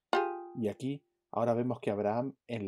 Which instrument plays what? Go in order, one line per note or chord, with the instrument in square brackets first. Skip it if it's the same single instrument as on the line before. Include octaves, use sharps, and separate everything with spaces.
[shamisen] F4 G4 G#4